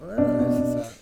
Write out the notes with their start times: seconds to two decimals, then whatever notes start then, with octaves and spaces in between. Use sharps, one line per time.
0.18 B2 D4
0.39 B2
0.58 B2